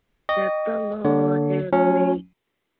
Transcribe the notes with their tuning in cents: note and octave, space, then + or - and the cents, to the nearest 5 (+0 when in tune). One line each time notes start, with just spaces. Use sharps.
D#5 -15 G5 +0 C#6 +35
D3 +0 A#3 +0 C#5 +30
F#3 -45 A3 +0 C#4 +0